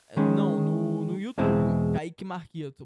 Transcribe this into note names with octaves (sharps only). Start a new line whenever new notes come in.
D#3 G#3 C#4
E2 B2 G#3 C4 E4